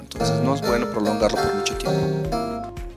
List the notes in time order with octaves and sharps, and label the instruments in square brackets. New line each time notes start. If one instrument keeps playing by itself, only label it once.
[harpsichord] A2 D#3 A#3
G#3 A4 A#4 D5
A#3 D#4 C#5
D#4 F#4 G4 A4 F5
C3 D#3 F#3 C#4
A#3 E4